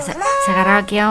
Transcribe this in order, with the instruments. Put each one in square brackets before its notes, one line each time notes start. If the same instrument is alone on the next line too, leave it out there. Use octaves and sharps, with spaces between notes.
[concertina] C#5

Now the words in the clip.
se, se agarra aquí a